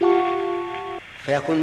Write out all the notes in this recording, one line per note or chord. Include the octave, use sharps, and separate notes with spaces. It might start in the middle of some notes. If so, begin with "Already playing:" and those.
F4 G4 F5 F#5 A5 C#6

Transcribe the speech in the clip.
فيكون